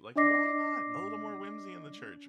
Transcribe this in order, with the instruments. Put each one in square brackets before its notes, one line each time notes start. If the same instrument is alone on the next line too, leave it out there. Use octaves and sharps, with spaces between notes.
[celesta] D4 D5 D#5 D6 A#6 C7